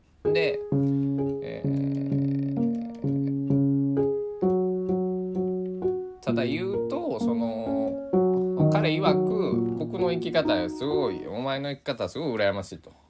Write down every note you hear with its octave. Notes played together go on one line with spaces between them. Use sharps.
G#4
C#3
G#4
C#3
C#3
A#3
C#3
C#3
G#4
F#3
F#3
F#3
F#4
A#2
A#4
A#3
C#4
F#3
D#3
F#3
A#2
F#4
D#4
F#4